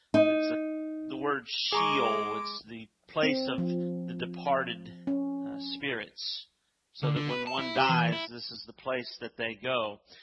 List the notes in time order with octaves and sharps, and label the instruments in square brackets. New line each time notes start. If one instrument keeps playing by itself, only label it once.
[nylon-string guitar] D#4
[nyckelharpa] G#3 D6 [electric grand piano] G#4 A#5 C#6
[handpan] C4
F3
C#4
[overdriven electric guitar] D3
D3
B4
A5
E4
G4
E3
E4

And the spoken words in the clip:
it's a, the word Sheol. It's the place of the departed uh, spirits. So that when one dies, this is the place that they go.